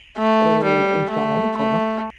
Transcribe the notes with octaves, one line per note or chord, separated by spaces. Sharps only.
A3
G3
A3
A3